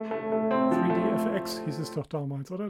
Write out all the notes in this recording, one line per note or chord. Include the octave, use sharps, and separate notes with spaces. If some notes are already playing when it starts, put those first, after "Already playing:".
Already playing: A3
A3
A3
C4
F3
A3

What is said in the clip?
3DFX hieß es doch damals, oder?